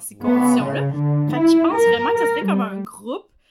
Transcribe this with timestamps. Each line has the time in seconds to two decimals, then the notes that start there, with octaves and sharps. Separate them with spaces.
0.25 B3
0.64 C#3
0.96 D3
1.34 E4
1.73 A#4
2.16 A#4
2.45 G3